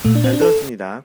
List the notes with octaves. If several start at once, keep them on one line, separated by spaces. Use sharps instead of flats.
A#2 A3
D4
C4
D4
A4